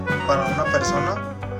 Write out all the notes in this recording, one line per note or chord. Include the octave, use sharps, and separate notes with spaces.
B4
A#5
G5
C#5
F4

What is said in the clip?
para una persona